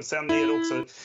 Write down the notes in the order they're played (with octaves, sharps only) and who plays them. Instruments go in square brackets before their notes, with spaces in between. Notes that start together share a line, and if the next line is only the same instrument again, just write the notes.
[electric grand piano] E4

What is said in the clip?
Sen är det också